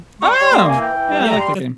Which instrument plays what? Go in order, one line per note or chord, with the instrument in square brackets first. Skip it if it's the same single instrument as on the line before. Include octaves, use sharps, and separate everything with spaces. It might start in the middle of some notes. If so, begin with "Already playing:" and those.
[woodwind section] G3 C#6
C6
G3
C6
A#3 C6
G#5
E3
G5
E3
G3
G3 A#5
C6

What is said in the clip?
Oh, yeah, I like that, that- game.